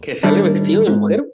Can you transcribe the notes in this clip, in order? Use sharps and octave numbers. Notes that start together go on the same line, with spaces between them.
A2 D#3 G3 A3 D4
G#2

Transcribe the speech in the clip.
Que sale vestido de mujer.